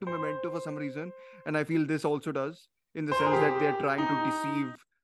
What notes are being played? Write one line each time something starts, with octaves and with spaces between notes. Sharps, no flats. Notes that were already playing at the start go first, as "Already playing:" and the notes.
C5
C5
A#4
G#4
G4
D#4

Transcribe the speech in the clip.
to Memento for some reason, and I feel this also does in the sense Hmm. that they're trying to deceive